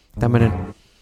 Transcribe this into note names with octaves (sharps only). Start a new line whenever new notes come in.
G#2
F2 G3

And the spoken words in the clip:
tämmöinen